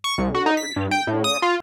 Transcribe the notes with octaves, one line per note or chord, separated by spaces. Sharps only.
C#6
C2
F#4
D#4
B6
G2
G5
A2
D#6
F4